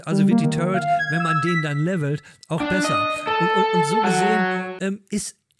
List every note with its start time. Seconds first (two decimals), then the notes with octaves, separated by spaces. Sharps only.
0.11 G3
0.31 A#3
0.43 D#3
0.74 F5
0.99 G#6
1.20 E6
1.46 B6
2.60 D4
2.85 D#5
3.27 A4
4.03 F#3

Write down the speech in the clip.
Also wird die Turret, wenn man den dann levelt, auch besser. Und, und, und so gesehen ähm, ist